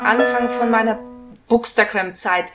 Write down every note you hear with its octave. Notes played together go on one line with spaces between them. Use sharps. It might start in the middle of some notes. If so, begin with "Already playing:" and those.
Already playing: B3
B4 D#5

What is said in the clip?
Anfang von meiner Bookstagram-Zeit